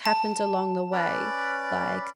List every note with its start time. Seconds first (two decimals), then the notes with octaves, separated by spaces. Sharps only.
0.05 A5
0.92 C#4 B4 D5